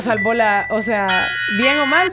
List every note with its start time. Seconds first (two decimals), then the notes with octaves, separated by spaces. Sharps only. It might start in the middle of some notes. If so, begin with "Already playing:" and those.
0.17 B6
1.08 F6 F#6 G#6 A#6 D#7 F#7
1.62 C#6 F#6 C7 F#7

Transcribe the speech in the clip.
salvó la, o sea, bien o mal,